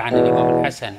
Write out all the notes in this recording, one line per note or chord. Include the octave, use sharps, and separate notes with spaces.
E2 B2